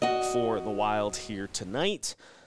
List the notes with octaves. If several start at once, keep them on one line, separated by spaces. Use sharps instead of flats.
F#4 D#5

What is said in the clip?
for the Wild here tonight.